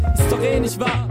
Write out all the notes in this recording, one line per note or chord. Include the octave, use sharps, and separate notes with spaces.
C#3 F#3 A3 C4 D#4 G#4
A#4